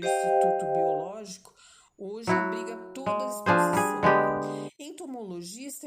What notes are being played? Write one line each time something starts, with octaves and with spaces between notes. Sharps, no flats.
G4 C5 D#5 F5 G5
F#3 E4 F#4
G#3
F3 D4 G#4 C5
G3 G#4
D3 G#3 B3 G4